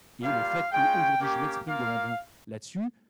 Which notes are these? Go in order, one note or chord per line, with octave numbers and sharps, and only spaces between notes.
G3 A#3 F4 F5
G#3 C#4 F4 G5
A#3 C#4 G4
A#3 F4 F5